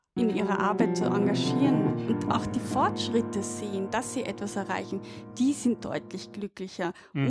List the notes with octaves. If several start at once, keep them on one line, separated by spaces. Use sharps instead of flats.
F#3
G3
F#3
F3
B2
C3
D3
D#3
A#2
G2
G#2
G#2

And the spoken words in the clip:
in ihrer Arbeit zu engagieren und auch die Fortschritte sehen, dass sie etwas erreichen, die sind deutlich glücklicher mhm.